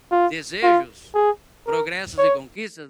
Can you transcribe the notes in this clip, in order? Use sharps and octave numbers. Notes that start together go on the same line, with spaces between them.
F4
F4
G#4
A#4
C#5